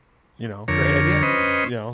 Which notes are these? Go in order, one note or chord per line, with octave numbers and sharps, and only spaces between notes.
F2 D3 A#4 C#5
C#4 B4 C5 D#5